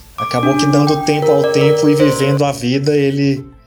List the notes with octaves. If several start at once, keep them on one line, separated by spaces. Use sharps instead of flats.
D6
D4
G5
A#4
D5
A#4
C5